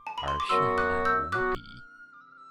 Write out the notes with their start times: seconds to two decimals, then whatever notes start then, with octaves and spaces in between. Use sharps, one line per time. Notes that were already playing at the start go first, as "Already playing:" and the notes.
0.07 A5
0.18 B5
0.28 C6
0.40 D6
0.49 F#2 F#3 B3 F#4 C6 E6
0.78 D6 F#6
1.05 E6 G6
1.32 F#3 B3 F#4 D6 F#6